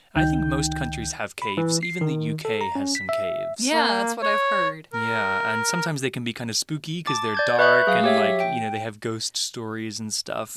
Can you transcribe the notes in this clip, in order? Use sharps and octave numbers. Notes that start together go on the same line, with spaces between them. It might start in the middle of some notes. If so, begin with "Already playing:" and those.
C#2 D#3 D#4 G5 G6
B5
E3
C7
D#3
A4
A#5
C#4
B6
E5
A#3
C#5
A#4
A5 D6 A6
D5 G6 G#6
B4 E5 B5 C#6 F#6 G6
G#4 F5
G4 C#5 E5
G5